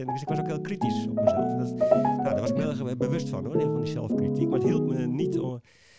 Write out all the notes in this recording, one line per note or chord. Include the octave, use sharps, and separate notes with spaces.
G#5
D#3 F#3 A3 F#5
A2 G#3 B3 G#5
D#5
E5
B2 F#3 A3 F#5
D#5
C#3 G#3 B3 E5
G#5
F#5
C#5
D#5
A2 G#3 B3 C#5
C#3 G#3 B3 B4
D#3 A3 A4
C#3 G#3 B3
E4
F#4
D#3 F#3 B3 G#4
C#3 F#3 A3 F#4
E4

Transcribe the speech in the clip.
En dus ik was ook heel kritisch op mezelf. Dat, nou, daar was ik me heel erg bewust van hoor, van die zelfkritiek. Maar het hielp me niet om,